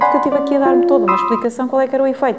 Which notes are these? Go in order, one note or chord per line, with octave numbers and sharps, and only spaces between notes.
D5 F#5 G#5 B5 C6
C#4 D5
F4
B5 C6 D#6 E6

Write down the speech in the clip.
Porque eu tive aqui a dar-me toda uma explicação qual é que era o efeito